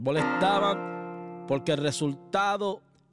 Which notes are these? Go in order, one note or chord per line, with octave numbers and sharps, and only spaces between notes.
F3 C4 D4 A#4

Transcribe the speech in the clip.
molestaban porque el resultado